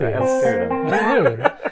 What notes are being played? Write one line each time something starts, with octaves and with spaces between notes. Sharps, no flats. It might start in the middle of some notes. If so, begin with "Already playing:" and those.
C4 C5
A#3
A#4
C4
A#3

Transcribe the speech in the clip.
Jag älskar ju den. Eller hur?